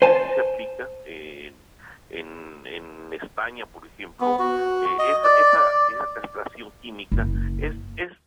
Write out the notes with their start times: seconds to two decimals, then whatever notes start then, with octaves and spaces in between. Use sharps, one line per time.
0.02 C5 G#5 A5
4.20 B3
4.39 F#4
4.99 D#5
5.24 D5
5.57 D5
7.12 F#1 E4